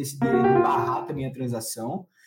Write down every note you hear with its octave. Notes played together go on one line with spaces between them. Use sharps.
A#3
F#4
G4
F4